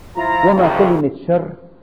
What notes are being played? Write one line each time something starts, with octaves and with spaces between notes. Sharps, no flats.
F3 E4 F4 A#5
F#1 C2 F2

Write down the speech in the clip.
وما كلمة شر